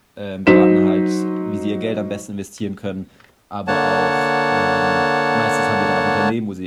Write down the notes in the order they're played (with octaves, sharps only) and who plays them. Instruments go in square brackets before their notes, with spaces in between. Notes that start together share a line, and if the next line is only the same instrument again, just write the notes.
[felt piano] F#3 D#4 C5 B6 E7
[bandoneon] D3 A#3 C#5 F#5 A5